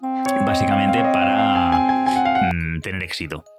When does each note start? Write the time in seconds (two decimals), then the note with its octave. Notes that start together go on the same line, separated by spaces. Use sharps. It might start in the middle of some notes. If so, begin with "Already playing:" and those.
0.03 C4
0.26 C#5
0.48 D#5
0.71 F5
0.88 F5
0.98 C#5
1.04 D#5
1.22 F5
1.38 F5
1.55 G#5
1.72 G#5
1.89 G#5
2.06 G#5
2.16 F#5
2.25 F5
2.35 F#5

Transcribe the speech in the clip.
Básicamente para mm, tener éxito